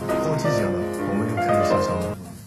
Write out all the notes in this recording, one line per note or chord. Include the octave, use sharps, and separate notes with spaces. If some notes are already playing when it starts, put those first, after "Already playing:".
Already playing: C3 F3 G#3
C2 D#5
C3
F3 D5
F3
G#3
G2
G2
F3 F5
G#3 D#5
D5
D#3 C5
G#3